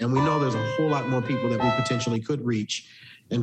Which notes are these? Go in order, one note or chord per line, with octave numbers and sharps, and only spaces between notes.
D5 B5
C5
B4
C5
E5 A5